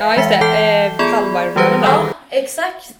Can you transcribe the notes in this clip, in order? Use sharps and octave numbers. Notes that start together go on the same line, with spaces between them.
E3 G#3 E5 B6 C#7
E3 A4 A5 G6 C7 G7
B3 F4 G#4 D5 B5 G#6
E3 G3 G4 B4 C5 A#6
D#3 A4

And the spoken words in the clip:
Ja just eh, det, eh, halv-Ironmanen där. Ja, exakt.